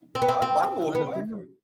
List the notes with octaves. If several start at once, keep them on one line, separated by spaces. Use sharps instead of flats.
C4
B3
C4
C4
B3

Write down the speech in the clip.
Tá, tá morto, né?